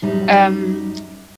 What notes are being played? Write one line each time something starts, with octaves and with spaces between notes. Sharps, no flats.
F#2 G3 D#4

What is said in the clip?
Ähm,